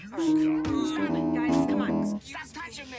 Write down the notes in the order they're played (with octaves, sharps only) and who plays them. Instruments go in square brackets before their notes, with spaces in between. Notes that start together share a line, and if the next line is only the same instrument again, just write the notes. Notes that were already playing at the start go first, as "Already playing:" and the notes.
[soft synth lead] E4
[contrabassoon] D#3 [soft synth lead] D#4
[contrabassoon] C#3
B2
G2
E2
[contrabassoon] E2 [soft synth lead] C#4
[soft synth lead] B3
[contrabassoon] G2
[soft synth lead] G#3
[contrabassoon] E2 [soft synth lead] G#3